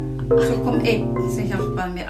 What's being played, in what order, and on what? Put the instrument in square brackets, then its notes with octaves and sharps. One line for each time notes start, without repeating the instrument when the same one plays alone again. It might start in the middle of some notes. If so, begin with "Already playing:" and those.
Already playing: [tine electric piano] C3 [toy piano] D#4
[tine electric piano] A#2
[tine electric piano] C3 [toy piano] A#4
[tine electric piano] A#2 [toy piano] D#4
[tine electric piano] A#2
[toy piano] F#4
G#4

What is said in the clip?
svo kom einn sem hjálpaði mér.